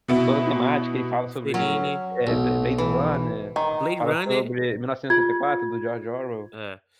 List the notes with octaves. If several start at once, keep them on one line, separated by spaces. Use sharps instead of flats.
B2 B3 E4
F#3 C#4
B1
E3
D#3
F4 G#6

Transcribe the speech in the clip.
toda a temática, ele fala sobre é, Bla- Blade Runner, Blade Runner. sobre 1984, do George Orwell. É.